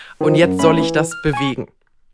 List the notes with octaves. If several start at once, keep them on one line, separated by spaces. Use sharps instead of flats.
D#3 F3 D#4
F#2
A3 C#4 B5
E3
F6
G#5 C#6